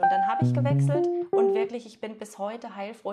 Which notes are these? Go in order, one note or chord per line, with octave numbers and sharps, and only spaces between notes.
G5
B2
C#3
F4
G4